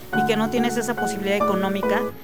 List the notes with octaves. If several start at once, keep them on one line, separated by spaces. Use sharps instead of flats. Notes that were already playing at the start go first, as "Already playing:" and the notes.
D2 D3 A3 F#5 F#6
D2 D3 A3
A2 G#3 F#5 F#6
A2 G#3 D5 D6
A2 G#3 B4 B5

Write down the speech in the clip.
y que no tienes esa posibilidad económica,